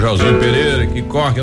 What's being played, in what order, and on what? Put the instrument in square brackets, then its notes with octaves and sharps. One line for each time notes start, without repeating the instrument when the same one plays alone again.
[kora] B2 A3